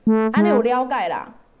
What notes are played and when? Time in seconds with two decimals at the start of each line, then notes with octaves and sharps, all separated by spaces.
0.07 A3
0.37 G#3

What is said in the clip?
安利有了解啦。